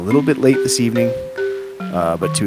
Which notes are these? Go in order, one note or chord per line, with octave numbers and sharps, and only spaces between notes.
C4
G4
C5
G4
F#3
D#3